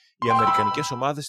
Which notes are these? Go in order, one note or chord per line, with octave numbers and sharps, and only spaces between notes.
C6
G5
E6
B5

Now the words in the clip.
Οι αμερικανικές ομάδες